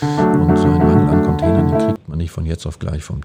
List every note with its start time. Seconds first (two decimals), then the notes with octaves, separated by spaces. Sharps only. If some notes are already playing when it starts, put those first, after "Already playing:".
0.02 D3
0.17 F#3 A3 D4
0.33 D3
0.48 F#3 A3 D4
0.65 D3
0.80 F#3 A3 D4
0.95 D3
1.11 F#3 A3 D4
1.27 D3
1.42 A3 E4
1.57 D3
1.72 A3 E4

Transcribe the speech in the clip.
Und so ein Mangel an Containern, den kriegt man nicht von jetzt auf gleich vom